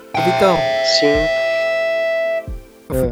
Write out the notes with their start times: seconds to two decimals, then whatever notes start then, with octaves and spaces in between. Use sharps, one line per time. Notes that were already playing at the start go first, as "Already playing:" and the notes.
0.15 E5 G5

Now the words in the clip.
Ô, Vitão, Sim. eu fui É.